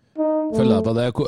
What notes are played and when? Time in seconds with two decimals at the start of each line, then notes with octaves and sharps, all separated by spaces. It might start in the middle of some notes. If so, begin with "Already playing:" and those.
0.18 D#4
0.52 A3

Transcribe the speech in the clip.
Følger jeg på det.